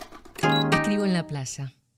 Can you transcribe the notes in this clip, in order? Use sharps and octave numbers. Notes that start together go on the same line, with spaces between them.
D#2 D#3 G#3 C#4 F4 G#4
D#4 G4